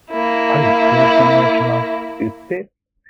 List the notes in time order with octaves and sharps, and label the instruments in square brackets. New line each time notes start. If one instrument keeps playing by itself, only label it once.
[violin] A#3 E4